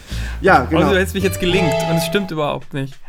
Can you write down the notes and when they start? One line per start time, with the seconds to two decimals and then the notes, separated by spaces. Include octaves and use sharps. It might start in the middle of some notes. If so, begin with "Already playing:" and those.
0.11 A#1
0.48 E2
1.21 G2 D5
1.51 E3 G#4 A4 E5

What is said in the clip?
Ja, genau. Also, du hättest mich jetzt gelingt und es stimmt überhaupt nicht.